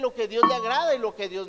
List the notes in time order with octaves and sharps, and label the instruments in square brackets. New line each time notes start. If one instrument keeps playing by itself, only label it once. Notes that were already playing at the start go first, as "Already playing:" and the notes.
[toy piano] C#6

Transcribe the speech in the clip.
lo que Dios le agrada y lo que Dios